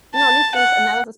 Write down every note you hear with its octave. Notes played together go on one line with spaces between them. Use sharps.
A5
F#5